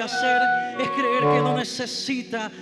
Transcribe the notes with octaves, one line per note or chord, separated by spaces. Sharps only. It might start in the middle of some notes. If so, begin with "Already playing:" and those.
F#5
C#5
D3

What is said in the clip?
hacer es creer que no necesita